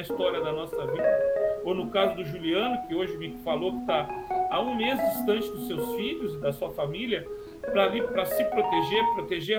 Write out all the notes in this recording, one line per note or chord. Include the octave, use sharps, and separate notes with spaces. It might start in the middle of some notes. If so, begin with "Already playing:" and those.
Already playing: F#4
C#4 A#4
B4
G#4
A#4
E4
G#4 A#4
B4
E4
D#5
C#5
G#4
C#5
G#4 D#5
G#4
A#3
A#3 E5
G#4
D#4
E4 F#5
E4
G#4
B3
B3
B3
F#4 G#5
F#4 G#5
F#4 F#5
C#4 G#5
G#5
F#4
G#5
C#4
E5
B3
G#4
B3
B3 A#4
G#4
G#4
A#3
G#4
G#4
E4
G#4
E4
C#5
A#3 B4
A#4
E4
B4
A#3
C#5
G#4 D#5
G#4 F#5
A#5
G#4 G#5
A#3 A#5
G#4